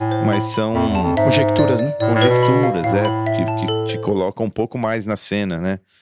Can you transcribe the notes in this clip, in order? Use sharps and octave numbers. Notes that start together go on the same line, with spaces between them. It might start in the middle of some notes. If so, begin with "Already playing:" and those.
Already playing: A2 G#5
C5
B5
B5
F2 E5
E2
A5
F2
G#2 E5
E5
D5
D5
A2 D5
A2
B4
B2
B5
F5
A2 F5
G#2
A2 B5
E5
A5
A4
C5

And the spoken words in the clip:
mas são Conjecturas, né? conjecturas, é, que, que te colocam um pouco mais na cena, né?